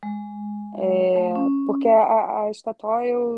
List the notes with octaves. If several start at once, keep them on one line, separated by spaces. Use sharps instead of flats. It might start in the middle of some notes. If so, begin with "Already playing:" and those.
G#3
A3
C#4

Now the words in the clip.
é, porque a, a